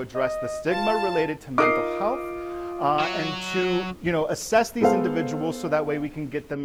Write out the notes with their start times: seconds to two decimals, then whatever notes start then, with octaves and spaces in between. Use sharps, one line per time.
0.15 D#5
0.69 F4 A5
1.58 D#4 F4 A#4 D6 D#6 C7
2.99 F#3 F#4
4.81 G#3 B3 A4 C5 F5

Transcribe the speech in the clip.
address the stigma related to mental health. Uh, and to you know, assess these individuals so that way we can get them